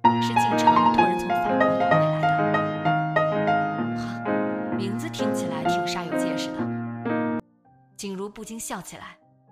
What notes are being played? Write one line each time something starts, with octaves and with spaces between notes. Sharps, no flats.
A#2 A#5
G#5
A#3 D#4
A#5
C6
A#5
F3 G#5
F5
G#3 C4
D#5
F5
D#3 D#5
F5
G#3 D#4
D#5
D#3 F5
D#5
G#3 D#4
F5
A#2
G#3 C4 D#4
A#2
G#3 C4
F3 F5
C4 D#4
A#2
A#3 D#4